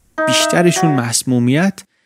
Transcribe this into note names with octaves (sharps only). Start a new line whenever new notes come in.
D#4
E5
F#3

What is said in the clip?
بیشترشون مسمومیت